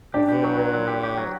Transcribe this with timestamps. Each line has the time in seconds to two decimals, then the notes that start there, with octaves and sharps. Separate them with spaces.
0.14 D4 G4 D5
0.29 G4
0.43 F#3 B4
0.58 F#3
0.73 F#3
0.88 G4
1.03 G4
1.18 F#3